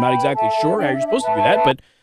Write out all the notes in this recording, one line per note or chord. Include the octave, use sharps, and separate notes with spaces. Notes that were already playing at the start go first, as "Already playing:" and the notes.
Already playing: G5 B5
B4
A4 E5 A5
A4
D4 D5 G5
E5
D4
E5
B4 E5 A5
B4